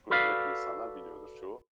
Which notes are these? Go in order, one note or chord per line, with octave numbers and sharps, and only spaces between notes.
F#4 A4 B4 D5 F5